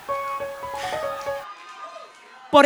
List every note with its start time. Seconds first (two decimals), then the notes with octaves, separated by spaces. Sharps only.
0.08 C#5 C#6
0.40 C#5
0.63 B5
0.74 G#5
0.83 F#5
0.92 D#5
1.02 C#5 D#6
1.26 C#5